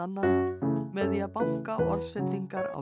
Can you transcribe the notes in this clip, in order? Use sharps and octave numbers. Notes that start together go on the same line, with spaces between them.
F#2 F#4
C#3 E3 A3
F#2 A4
C#3 E3 A3 B4
E2 B4
C#3 F#3
C#5